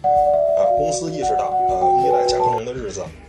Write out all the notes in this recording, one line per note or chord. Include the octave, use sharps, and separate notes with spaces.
D5 F#5
D5
E5
D5
F5
F#4
F#4
D5
F#5
D5
F#5
F#4
F#4 G5
B4
G#5
F#4
A5